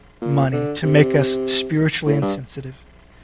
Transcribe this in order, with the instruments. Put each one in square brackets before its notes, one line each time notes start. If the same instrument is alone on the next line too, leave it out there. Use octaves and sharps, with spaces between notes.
[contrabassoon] A#2
D3
C3
A2
G2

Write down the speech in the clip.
money to make us spiritually insensitive.